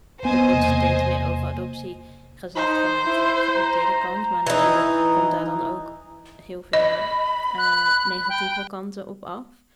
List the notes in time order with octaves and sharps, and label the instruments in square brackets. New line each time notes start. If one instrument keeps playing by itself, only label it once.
[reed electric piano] D2 B3 [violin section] C5 D#5 G#5
[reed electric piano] E2 C3 A#3
[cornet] D#4 [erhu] C5
[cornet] E4
A#5
[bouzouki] E3 D#4
[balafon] D#5 [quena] B5
[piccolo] F#6
G5